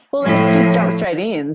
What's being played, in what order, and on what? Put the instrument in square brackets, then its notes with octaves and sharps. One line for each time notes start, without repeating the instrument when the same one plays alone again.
[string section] A2 F3